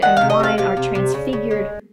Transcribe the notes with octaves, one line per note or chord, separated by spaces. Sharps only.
D#3 F#5
C3 F5
D#5
G#3 F5
C3 F5
C3
C3
C#3
C#3
G#3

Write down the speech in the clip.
and wine are transfigured